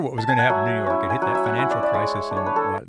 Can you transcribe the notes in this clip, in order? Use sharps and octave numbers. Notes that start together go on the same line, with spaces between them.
A5
G#5
F#5
F#3 E5
C#4 E4
G#5
F#3 F#5
E5
F#5
C#4 E4
D5
D5
G#3 C#5
D4
C#5
B4
A4